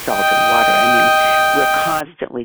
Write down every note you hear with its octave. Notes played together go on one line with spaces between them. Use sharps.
D#5 G5